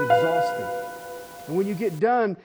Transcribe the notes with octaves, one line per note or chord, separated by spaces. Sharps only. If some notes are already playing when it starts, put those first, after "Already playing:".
Already playing: B4
F5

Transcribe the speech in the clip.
exhausting. And when you get done,